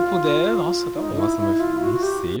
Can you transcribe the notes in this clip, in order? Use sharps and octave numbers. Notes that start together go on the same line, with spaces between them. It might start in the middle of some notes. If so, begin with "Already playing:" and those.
Already playing: F4
D#4
E4
E4
F4
F#4
G4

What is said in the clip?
puder, nossa, tá louco. Nossa, mas não sei,